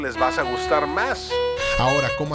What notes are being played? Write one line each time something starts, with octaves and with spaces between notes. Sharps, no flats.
E4
F#4
B4
C#5
C#5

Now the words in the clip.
les vas a gustar más. Ahora, ¿cómo